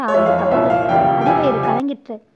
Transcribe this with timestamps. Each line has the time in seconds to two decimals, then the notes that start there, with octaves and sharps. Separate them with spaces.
0.08 C#5
0.14 F2 E3 G#3 E5
0.26 F5
0.39 C#5
0.51 C2 A#2 F3 E5
0.70 F5
0.89 E1 E2 C#3 G3 G5
1.21 G5
1.26 C#2 C3 G3 G#5
1.63 G3 G#5